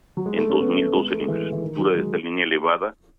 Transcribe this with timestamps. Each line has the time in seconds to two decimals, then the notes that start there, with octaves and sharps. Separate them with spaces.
0.17 F#3
0.26 G#3
0.37 A3
0.49 C#4
0.60 B3
0.77 A3
0.94 G#3
1.02 B3
1.11 A3
1.20 G#3
1.28 E3
1.52 E3
1.62 D#3
1.78 F#3
1.96 G#3